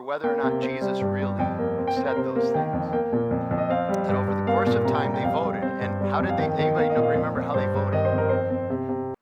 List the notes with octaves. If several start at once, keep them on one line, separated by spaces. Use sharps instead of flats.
A#3 G5
C3
C4
G3
G2
G3
F2 G5
A#3
C4
G5
C4
A#4
C3 C5
A#3
D#3 G5
F2
A#3 G5
A#2
F2
F2
D#5
C4 F5
G3
G2
G2
A#3 F5
A#2
C3 A#5
G5
G3 A#5
G5
F2 F5
G3
C4 C5
G2
G3
F2
F5
D#3 G5
D#3
A#3 F5
D#5
A#2
F5
F2
F2
G2 C5
G2
D#3 D#5
C5
F2
A#4
C4 C5
C4
C3
C3